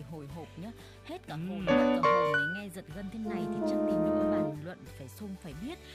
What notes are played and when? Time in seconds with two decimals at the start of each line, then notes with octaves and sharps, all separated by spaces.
1.67 B3 D4 C#5 D5
2.03 A#4 D5 C6 C#6
2.34 F#6
3.26 G#3 A3 F4
3.62 D#4